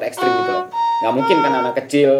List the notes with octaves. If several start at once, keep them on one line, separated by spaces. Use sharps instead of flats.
F#4
A#5
A#4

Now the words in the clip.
ekstrim gitu lah. Nggak mungkin kan anak kecil